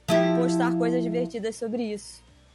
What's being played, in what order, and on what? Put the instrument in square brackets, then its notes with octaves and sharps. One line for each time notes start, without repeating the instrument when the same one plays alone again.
[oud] F3 E4 G4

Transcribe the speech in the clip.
postar coisas divertidas sobre isso,